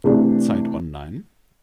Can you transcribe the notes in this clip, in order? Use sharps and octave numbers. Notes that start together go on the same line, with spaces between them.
C3 E3 A3 D4